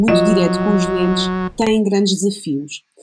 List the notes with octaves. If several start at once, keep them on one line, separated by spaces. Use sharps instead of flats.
F3 F#3 D#5 E7